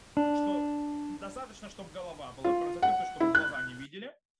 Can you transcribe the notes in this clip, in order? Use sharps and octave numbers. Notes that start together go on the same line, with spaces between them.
D4
F4
F#5
E4
F#6